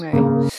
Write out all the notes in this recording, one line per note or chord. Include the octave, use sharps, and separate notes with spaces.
C#3 A#3